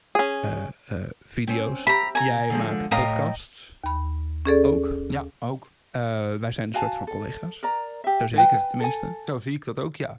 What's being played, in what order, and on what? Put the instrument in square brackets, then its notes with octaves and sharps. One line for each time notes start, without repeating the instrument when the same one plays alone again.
[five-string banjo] C#4 G#4
[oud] C4 C#4
[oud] G4 E5 [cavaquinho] A#5 B5
[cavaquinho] G#5 A#5
[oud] D3 F3 G#3
[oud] A2 F5 [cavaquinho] D#5 G5 A#5
[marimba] D#2 B5
C#4 G#4 A4 D5
[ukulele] F#4 F5 G#5 A5
A4
A#4 D5 A#5
G4 E5
B4 G5 G#5
A4 G#5